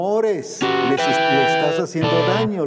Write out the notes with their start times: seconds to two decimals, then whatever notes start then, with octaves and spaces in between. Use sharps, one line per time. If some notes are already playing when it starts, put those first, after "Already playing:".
0.62 C#4 F#4 G4
0.99 B4 E5 G5
2.03 B2 A4 D5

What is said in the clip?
ores, le estás haciendo daño,